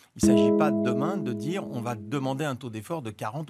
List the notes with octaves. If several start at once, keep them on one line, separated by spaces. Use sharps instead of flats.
G#3 E4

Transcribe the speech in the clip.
Il ne s'agit pas demain de dire on va demander un taux d'effort de 40